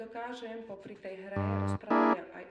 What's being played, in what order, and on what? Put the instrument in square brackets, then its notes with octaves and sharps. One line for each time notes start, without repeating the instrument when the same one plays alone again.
[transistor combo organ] G2
A#3 D4 E4 G#4